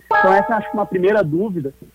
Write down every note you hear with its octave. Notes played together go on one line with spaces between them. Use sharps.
A4 D#5 G#5